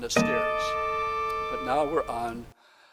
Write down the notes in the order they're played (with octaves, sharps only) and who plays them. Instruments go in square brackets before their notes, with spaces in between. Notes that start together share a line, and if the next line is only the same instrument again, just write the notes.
[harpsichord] D#2 [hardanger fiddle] A4 D6 [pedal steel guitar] D#5 A5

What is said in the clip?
the stairs, but now we're on